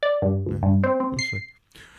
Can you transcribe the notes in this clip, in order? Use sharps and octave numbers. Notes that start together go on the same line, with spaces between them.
D5
G2
D2
G2
C4
C4
C7